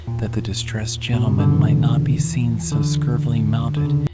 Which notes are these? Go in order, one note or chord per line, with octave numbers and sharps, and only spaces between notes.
A#2
B2
C#3
D3
E3
D3
D3
C#3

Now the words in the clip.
that the distressed gentleman might not be seen so scurvily mounted,